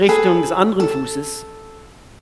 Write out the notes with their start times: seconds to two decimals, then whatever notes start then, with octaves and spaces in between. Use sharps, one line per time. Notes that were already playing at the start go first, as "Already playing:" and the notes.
0.09 G#4 A4 B4
0.80 A4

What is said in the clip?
Richtung des anderen Fußes,